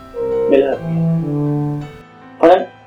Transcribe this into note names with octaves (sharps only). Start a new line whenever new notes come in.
C2 A#4 C5
E3
D3